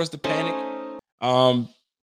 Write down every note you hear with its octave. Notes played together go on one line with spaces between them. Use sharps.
A3 C#4 D#4 C5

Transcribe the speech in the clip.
us to panic? Um,